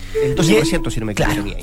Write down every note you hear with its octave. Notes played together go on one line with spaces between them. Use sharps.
A4
E4
D#4
E4
D#4